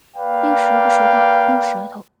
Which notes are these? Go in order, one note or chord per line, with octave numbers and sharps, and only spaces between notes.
A#3 B4 D5 F5 G5